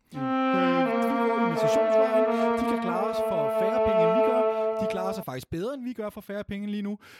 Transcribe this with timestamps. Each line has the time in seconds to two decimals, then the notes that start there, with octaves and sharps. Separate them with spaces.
0.18 C4
0.89 A#3
1.59 A3
2.29 A#3
3.00 A3